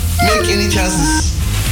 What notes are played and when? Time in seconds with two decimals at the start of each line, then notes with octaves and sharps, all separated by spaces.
0.19 F5
0.30 D#5
0.40 F4
0.73 D#4
0.98 C#4
1.04 D#4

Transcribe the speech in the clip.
make any chances